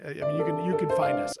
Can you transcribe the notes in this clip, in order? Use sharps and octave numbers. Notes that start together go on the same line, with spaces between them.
D5
A4
A4
C5
F5
D5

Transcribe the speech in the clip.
Uh, I mean, you can you can find us.